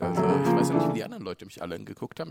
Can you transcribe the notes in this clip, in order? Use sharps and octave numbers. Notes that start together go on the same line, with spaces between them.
F2
D3 F#3 A3
C#3
F3 A#3
C#3
E3 A3 D4